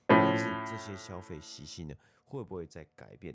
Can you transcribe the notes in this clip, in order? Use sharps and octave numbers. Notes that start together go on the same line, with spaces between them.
A2 F3 C#4